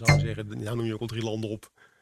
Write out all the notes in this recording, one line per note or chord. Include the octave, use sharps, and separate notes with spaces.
G1 D3 C7